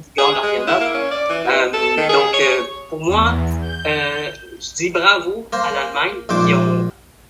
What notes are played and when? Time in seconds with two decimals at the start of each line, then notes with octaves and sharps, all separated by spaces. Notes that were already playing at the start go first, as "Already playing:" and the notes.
0.18 G#4
0.43 G#3
0.67 E4
0.80 A#3
0.94 C#4
1.11 D5
1.29 E3
1.44 B2
1.73 A4
1.97 D#3
2.09 G#4
2.33 C#5
3.07 E2
3.59 G6
5.53 A#3 C5
6.29 A#1 G#2 C5 D6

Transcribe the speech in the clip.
d'Igor Larionov. Euh, donc, euh, pour moi, je dis bravo à l'Allemagne qui ont